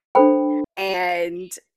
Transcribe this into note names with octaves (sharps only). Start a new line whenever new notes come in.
D4 A4 C5 G5 B5